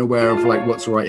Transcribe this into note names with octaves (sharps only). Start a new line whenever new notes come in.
F4
A5
F4
F5
C#5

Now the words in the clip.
aware of like what's right